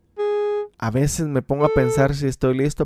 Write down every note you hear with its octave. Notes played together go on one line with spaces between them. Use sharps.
G#4
A4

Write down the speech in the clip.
A veces me pongo a pensar si estoy listo